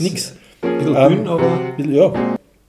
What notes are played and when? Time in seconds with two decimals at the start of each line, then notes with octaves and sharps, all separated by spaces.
0.63 F3 A#3 C#4 G#4
1.38 C3 F#3 C4 F#4
2.14 A#2 G#3 C4 F#4